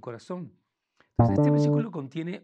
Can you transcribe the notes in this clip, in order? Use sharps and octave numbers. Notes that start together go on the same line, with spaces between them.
A#2
G2
D3